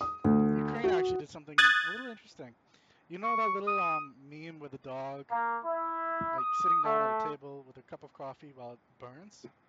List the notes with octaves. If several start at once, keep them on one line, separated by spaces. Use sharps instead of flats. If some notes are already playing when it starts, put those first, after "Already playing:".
D#6
D2
F#4
D#6 F#6 G#6 A6
C#6
D#6
A#3
E4
D#6
A3